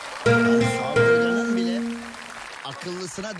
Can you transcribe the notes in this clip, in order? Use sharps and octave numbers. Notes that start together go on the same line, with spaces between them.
A#3
C4
A#3